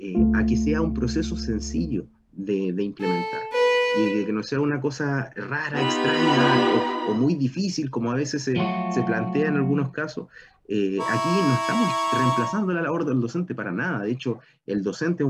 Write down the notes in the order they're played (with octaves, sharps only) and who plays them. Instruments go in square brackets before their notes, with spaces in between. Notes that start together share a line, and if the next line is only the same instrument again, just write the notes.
[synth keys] C#2 A3 F4
[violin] A4
B4
[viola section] B3 D#4 F4 G4 B5
[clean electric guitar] F3 F#3 A3 F4 F#4
[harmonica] E4 A#5 C#6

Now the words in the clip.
a que sea un proceso sencillo de, implementar y que, no sea una cosa rara, extraña o, muy difícil como a veces se, se plantea en algunos casos. aquí no estamos reemplazando la labor del docente para nada, de hecho el docente es